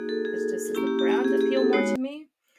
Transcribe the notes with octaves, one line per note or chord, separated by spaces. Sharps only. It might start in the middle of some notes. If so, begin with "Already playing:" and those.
Already playing: A#3 D#4 F#4 G#4
A4
G#4
A#3 C#4 E4 G4
G4
G4
G4
G#4
G#4
A4
G#3 B3 D#4 F#4 C#5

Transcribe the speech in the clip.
Is just does the brand appeal more to me?